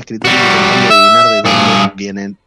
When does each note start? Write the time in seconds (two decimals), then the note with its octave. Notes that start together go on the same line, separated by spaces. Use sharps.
0.25 G3 F#4
0.91 E5
1.45 G2 G#4